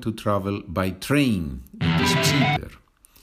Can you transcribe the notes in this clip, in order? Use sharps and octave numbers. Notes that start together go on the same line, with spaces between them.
E2
G4 B5
C#3 E5
D3
F5 F#5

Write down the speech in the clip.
to travel by train. It is cheaper.